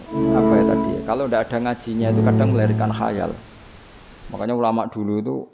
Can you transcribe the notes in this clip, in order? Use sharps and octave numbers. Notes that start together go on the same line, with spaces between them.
C#2 C#3 A3 E4
A1 A2 F#3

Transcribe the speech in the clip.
apa ya tadi ya, kalau tidak ada ngajinya itu kadang melahirkan khayal. Makanya ulama dulu itu